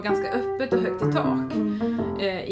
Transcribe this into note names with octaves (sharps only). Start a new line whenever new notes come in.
G4
F#3
D3
C3
D#4
A#3
F1